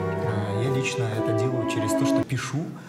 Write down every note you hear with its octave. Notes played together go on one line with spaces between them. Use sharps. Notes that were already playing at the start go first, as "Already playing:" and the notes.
Already playing: G2 E3 G3 F#4 A#4
G4 B4
E4 G4
C#4 E4